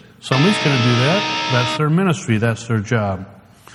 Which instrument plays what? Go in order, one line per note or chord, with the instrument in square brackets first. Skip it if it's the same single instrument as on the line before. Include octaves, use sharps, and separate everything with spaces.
[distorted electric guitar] D#4 A4